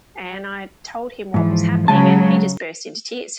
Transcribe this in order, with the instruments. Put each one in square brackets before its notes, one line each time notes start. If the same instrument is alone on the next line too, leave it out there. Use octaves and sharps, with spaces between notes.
[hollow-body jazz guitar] G#2 E3 [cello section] F3
[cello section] C#3 F#3 [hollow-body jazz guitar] G#3 G#5 A5